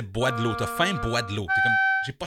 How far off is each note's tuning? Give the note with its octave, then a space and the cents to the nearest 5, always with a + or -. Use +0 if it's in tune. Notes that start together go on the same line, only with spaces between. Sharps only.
A#3 +10
G5 -30